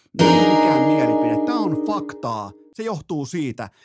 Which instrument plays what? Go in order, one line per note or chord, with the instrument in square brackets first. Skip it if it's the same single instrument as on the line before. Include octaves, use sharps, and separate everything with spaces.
[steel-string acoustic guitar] D4 D#4 G#4 A#4